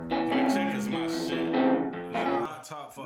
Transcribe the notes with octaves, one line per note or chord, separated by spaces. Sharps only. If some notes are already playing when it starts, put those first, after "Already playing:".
Already playing: E2
E3 C#4
C3 C#4
C#2
C#2
E3
F2
E3
C#3 C4
F2
F2
A#2 F4
C#4